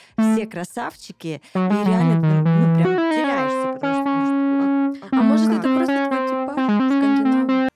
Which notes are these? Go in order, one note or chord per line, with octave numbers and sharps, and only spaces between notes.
A3
F#3
G#3
F#3
E3
D#3
E3
F#4
E4
D#4
C#4
C4
C#4
C#4
C4
A3
C4
C#4
C4
C4
G#3
C4
C#4
C#4
C4
C4